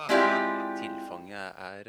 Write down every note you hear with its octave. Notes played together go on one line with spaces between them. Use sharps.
G#3 C4 E4 F4 G4 D5